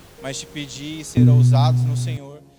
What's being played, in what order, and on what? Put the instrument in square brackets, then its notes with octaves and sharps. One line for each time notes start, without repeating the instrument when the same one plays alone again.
[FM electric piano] B2